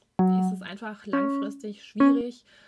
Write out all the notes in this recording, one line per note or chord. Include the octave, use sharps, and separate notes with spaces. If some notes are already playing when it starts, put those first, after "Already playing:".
F#3
C#4
C#4